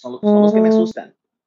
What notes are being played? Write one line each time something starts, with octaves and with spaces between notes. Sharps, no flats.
G#3
A3